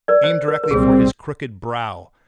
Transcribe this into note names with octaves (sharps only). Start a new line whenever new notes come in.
A#4 D5
C5
A#4
A#4
C2 A#2 G3 C4 G#4